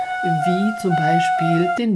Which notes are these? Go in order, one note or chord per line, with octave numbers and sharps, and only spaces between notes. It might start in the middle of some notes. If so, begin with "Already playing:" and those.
Already playing: F#5
F5
F#5
F5